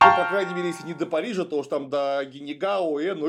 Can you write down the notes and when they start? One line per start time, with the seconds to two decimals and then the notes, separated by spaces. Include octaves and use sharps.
0.01 F5 G5 A5 A#5 C#6 F6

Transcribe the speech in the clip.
Ну, по крайней мере, если не до Парижа, то уж там до Генегао, э, ну